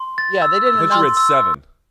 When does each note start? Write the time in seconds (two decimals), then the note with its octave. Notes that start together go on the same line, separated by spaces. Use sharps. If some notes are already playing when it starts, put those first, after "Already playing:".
Already playing: C6
0.18 A6
0.42 E6
0.67 E6
0.92 C6
1.17 E6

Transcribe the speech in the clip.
yeah they didn't I thought announce, you read seven.